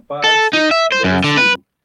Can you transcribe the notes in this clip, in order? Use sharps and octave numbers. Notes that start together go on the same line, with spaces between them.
A4
D#4
E5
C5
F#2
D3
B4